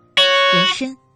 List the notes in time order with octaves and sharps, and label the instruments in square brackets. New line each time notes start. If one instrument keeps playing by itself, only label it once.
[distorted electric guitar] F#4 [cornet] C#5